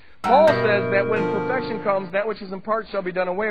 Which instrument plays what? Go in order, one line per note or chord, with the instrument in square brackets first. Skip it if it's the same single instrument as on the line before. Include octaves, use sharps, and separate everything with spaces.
[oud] G2 G3 [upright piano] F#5 A#5 E6 [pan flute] G5
[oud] G2 D#5 E5 [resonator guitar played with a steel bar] B2 [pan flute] A#4 [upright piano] G6
[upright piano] D3 F3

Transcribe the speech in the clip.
Paul says that when perfection comes, that which is in part shall be done away